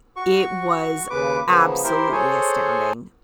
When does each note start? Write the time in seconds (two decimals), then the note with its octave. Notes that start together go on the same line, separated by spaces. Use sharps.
0.16 F#4 C#6
1.10 D#2 C#3 B4 D6
1.47 C#3 F3 A#3 B3
1.84 E4 G4 A#4 C5
2.12 G#4 A4 C5 C#5 G#5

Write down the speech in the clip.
It was absolutely astounding.